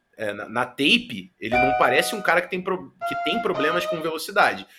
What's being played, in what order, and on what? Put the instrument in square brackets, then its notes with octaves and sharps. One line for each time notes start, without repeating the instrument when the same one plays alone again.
[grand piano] D#5 F#5 D7
[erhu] F5
D#5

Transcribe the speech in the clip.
é, na, na, tape, ele não parece um cara que tem, pro, que tem problemas com velocidade.